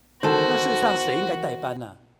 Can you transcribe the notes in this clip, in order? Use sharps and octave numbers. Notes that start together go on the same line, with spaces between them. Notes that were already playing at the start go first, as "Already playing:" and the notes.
E2 D#3 F#4 A4 C5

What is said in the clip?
那事实上，谁应该带班呢？